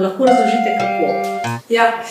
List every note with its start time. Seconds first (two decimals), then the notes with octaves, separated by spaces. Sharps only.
0.27 F5 F#5
0.80 G3
1.44 A#2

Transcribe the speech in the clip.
lahko razložite, kako? Ja,